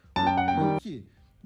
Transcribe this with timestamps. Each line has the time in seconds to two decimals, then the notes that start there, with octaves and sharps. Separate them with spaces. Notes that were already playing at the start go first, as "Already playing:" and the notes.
0.16 F#2 A5
0.27 G5
0.37 F#5
0.48 G5
0.57 D#3 G3